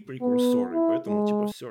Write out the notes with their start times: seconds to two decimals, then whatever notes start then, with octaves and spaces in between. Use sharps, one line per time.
0.21 B3
0.72 E4
1.07 G#3